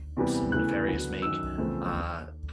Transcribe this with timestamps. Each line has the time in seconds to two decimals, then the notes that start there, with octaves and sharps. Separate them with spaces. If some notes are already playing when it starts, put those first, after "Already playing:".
0.17 E2 C3 E3 G3 B3
0.52 E2 C#3 E3 A3 F#6
0.87 D3 F#3 B3
1.22 F#2 D#3 F#3 E6
1.58 E2 C#3 F3 A3 C4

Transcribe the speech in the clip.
some nefarious make, uh,